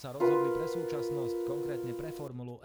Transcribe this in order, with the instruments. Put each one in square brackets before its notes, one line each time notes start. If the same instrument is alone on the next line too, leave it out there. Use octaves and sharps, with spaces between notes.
[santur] F4 F#4 A#4 B4